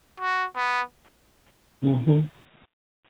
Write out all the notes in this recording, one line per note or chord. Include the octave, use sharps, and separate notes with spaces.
F#4
B3